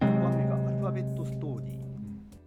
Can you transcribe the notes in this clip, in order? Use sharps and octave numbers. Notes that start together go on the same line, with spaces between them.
C3 F#3 G#3 C4